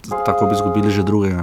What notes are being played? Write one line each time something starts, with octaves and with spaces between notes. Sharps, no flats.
G#4 C5 F5